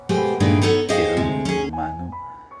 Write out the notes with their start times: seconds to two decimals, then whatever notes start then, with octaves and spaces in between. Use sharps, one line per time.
0.09 B2 G#3 A3 G4 C5
0.40 G2 A#2 D#3 G#3 A3 D4
0.62 B3 D#4 A4 C#5 F#5
0.89 G4 G#4 C5 C#5 D#5 F5
1.17 D2 C3 G#3
1.45 C#4 G#4